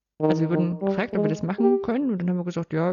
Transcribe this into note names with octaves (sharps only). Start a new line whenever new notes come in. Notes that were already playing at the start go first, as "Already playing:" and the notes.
D#3
D#3
G3
G#3
G4